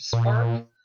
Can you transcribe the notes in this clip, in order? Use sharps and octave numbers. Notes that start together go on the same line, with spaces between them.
A#2